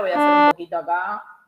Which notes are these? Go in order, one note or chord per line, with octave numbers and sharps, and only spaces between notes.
D4